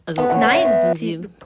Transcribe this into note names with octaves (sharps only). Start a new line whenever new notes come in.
B3 F#5
F#5
C#4
B3 F#5
C#4 E5
B3 E5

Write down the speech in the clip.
Also und Nein, sie sie,